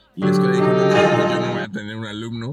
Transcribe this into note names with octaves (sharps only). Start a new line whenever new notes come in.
D3 F#3 G4
D#4 A4
G3 F4